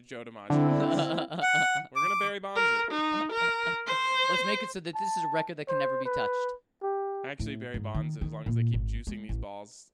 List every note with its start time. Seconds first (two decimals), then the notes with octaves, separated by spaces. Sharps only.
0.50 D3 C4 E4
1.43 F#5
1.96 D6
2.56 A#4
2.91 D#4
3.33 A#4
3.86 C5
4.95 A5
5.68 C5
6.06 B4
6.83 G4
7.40 A2
7.74 G#2
7.95 D#3
8.21 D#3
8.46 A#2
8.74 G#1
9.07 G#3
9.29 A1